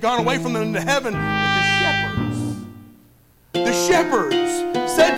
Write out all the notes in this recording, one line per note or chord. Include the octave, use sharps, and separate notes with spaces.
E3
G#1 D#3 G4
G2 A#2 D4
F3 F5
D#4
F4 D#5 F5 F#5
B3
C#4 A#4 C5 E5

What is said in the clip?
gone away from them into heaven that the shepherds, the shepherds said